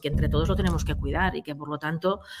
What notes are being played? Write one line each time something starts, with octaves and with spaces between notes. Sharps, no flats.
F1 C#2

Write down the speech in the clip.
que entre todos lo tenemos que cuidar y que por lo tanto